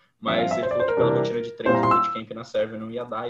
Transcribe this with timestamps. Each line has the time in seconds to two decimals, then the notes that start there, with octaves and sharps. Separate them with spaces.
0.27 G2 F3 C4 E5
0.39 F5
0.51 E5
0.63 C5
0.71 D5
0.80 C5
0.88 A#4
0.97 C3 E3 G3 D4
1.65 A#2 G3 C4 E4 C5
1.75 A#5
1.83 C6
1.91 E6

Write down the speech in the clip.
mas ele falou que pela rotina de treinos do bootcamp na Sérvia não ia dar